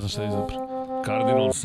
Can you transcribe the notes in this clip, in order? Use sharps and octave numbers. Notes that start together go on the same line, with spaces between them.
G#3
C4
C4
C4
C4
C4
C3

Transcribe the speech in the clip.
znam šta je izabra. Cardinals